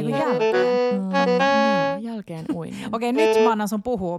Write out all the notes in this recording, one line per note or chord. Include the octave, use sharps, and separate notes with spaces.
C#4
B3
A3
F#3 B3
C#4
B3
C#4
A3
A3